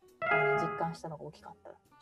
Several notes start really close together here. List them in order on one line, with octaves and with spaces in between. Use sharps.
E5 F5 G#4